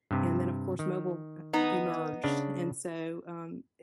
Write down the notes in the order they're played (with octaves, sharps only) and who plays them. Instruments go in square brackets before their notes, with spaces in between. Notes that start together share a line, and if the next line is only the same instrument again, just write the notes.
[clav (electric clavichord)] G2 C3
D#3
[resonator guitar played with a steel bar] B3 D#4
[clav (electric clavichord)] C#3 D4